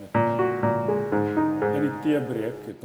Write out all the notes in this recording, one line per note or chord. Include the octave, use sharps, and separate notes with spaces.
A#2
F#4
A#2
G#3
G#2
D#4
G#2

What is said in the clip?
met my. In die teebreek het